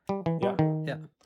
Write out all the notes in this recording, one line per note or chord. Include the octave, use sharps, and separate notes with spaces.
G3
E3
G3
D#3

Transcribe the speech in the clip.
Ja, Ja,